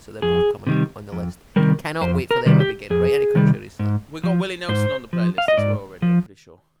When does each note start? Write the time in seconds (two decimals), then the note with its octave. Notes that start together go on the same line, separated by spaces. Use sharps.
0.22 F2 G#4
0.67 C3 D#3 G3
1.12 F2
1.56 C3 D#3 G3 A#4
2.01 F2 C5
2.31 A#4
2.46 C3 D#3 G3
2.60 G4
2.90 F2 G#4
3.35 C3 D#3 G3
3.79 G#2
4.23 F3
4.69 G#2 C5
5.13 F3
5.38 F5
5.48 D#5
5.57 G#2 D5
6.02 F3